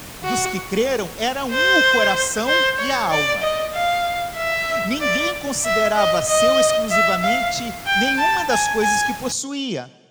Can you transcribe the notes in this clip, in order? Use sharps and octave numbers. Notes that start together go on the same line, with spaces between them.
F#4
C5
C5
C#5
D5
D#5
F5
E5
D5
E5
D#5
D#5
E5
F5
G5
A5
G#5
G#5